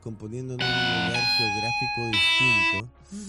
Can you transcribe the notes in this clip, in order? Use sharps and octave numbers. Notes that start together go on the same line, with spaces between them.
F2 F#5
G#5
E4